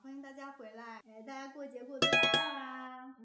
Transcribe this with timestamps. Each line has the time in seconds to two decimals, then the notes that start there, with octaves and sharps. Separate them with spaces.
2.02 E5
2.13 G#5
2.23 C#6
2.34 G#5